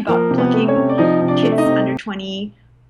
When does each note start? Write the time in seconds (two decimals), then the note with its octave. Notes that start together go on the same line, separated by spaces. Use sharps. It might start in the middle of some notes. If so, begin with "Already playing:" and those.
0.08 F3 A#3 A#4
0.30 C3
0.38 B3 B4
0.53 A3
0.68 C#4 C#5
0.76 C3
0.89 D5
0.98 F3 D#4 D#5
1.22 C3
1.28 D4 D5
1.43 A3
1.52 E5
1.58 D#4 D#5
1.66 C3